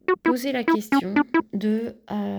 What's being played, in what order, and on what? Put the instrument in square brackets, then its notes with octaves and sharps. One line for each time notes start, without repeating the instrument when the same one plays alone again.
[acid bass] F#4
E4
E4
C#4
D4
E4